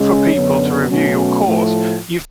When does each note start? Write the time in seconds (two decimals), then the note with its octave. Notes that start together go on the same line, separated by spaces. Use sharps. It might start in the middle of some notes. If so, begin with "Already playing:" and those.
Already playing: C#3 G#3 C#4
0.33 F#2 D3 F#3 B3 C#5
0.89 B2 F#3 A3 C#4
1.44 A2 F3 A3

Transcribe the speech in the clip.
for people to review your course. You've